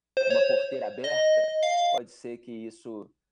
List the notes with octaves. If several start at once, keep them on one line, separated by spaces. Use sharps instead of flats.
C5
C#5
D#5
F5